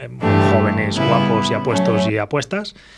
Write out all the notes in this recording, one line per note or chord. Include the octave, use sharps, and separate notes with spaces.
G2 E3 A3 D4 G4
C#3 G3 B3 E4 B4
F#3 A3 C#4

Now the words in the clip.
jóvenes, guapos y apuestos y apuestas.